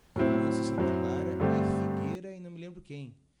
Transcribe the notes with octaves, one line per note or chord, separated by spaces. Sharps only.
A2 F#3 C4 E4
F#2 F#3 C4 E4
G2 D3 A3 C4 G4